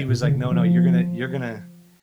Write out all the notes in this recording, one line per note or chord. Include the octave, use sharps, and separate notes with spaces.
A#2
D3
C#3
F3